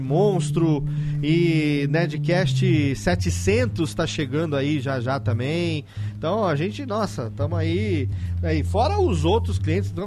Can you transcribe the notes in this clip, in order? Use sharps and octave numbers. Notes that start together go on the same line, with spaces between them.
D3
D3
D3
D3
D3
C3
G#2
F2
F2
G2
G#2
G#2
G#2
G2
G2
F2
G2